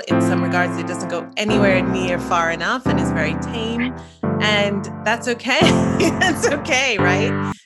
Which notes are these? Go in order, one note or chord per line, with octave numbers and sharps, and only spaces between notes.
A2 F3 C4
C2 B2 A3 C4
E2 C3 G3 D4
G2 D3 F3 A3
G1 F2 C3 F3 A3
G2 D3 G3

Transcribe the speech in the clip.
In some regards, it doesn't go anywhere near far enough and is very tame. And that's okay. that's okay, right? Mm-hmm.